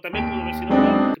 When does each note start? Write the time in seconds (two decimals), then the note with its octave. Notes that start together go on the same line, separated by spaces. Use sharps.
0.13 D#2 B6 D7
0.69 F#3 G#3 B3 C4 D4 D#4